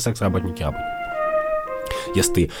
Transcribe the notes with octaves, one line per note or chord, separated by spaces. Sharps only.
A#3
F5
D#5
C5
F4